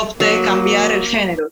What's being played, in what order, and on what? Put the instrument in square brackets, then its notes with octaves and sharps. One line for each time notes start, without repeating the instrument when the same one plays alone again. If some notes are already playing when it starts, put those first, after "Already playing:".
[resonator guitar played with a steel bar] F#3 [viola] A#3